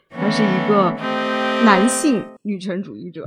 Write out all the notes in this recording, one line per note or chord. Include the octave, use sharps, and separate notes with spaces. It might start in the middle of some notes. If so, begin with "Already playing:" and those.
D#3 E3 A3 B3 C#4
A3 C4 G4 D#5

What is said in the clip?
他是一个男性女权主义者。